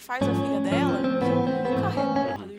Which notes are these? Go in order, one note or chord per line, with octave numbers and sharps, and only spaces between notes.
G#2 F3 A3 C#4
G#2 F3 A3 C#4
C4
C4
G#2 E3 A3 B3
C4
B3
G#2 E3 A3 C4
C#4
C#4